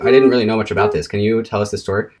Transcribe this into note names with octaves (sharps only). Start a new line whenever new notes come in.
G4
G4
G#4